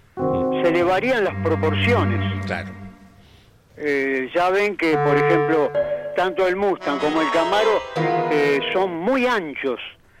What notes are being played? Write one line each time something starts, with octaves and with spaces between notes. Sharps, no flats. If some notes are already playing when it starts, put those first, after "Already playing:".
D#3 C4 F#4
G2 A#3
D3
D5
F#3 E4
B3 G#4 D#5
A4 C#5 A#5
D#4 E4 G#4
G4 B4 C5
D#3 E3 G#3 B3 F4 A#4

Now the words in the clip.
Mm. se elevarían las proporciones. Claro. Eh, ya ven que, por ejemplo, tanto el Mustang como el Camaro eh, son muy anchos,